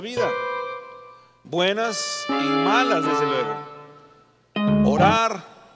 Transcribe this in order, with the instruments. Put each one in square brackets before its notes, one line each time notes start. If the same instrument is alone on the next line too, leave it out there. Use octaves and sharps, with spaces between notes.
[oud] B4 [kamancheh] C5 D6
[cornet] D5
[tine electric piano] C#4 [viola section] G#4 F5 [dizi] E6
[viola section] D3 [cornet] A4
[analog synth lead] G#3 [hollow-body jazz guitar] D#5
[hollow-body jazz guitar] D2
[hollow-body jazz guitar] F#2 D#3 D5 [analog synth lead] G5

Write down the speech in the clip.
vida, buenas y malas, desde luego. Orar,